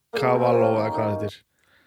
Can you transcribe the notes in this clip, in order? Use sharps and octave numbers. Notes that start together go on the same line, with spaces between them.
A#2 A#3 G#4 A#4
C3 C4
C5
C#3 C#4
D#3 D#4
D#3 D#4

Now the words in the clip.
Cavallo eða hvað hann heitir.